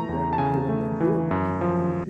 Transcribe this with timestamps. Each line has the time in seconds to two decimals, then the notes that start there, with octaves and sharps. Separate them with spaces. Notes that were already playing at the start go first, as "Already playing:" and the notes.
Already playing: E3 A3 A#5
0.09 E2
0.33 A5
0.38 C#3 G#5
0.69 A3
1.00 E3
1.31 F#2
1.61 F3